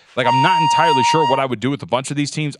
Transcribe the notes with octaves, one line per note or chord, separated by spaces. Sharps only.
A#5